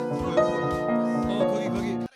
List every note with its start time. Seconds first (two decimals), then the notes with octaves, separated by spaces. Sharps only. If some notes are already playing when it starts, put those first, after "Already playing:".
Already playing: D3 F3 A#3 B4
0.11 D3
0.36 F3 D#5
0.63 D3
0.88 A#3
1.14 D3
1.40 F3 C#5
1.66 A#2